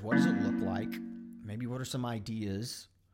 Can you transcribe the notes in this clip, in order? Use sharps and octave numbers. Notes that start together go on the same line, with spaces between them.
F#3 A#3 C4 C#4 E4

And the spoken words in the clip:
What does it look like? Maybe what are some ideas